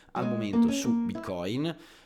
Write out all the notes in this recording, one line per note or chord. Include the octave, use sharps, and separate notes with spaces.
F#3
G#3
A#3
C#4
A#3
E4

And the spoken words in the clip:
al momento su Bitcoin.